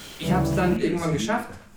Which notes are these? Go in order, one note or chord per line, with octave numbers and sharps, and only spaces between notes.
D2 C#3 E3 G3